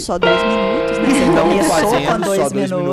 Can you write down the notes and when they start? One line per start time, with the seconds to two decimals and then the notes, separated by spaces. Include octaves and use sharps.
0.23 E3 A#4 C5 E5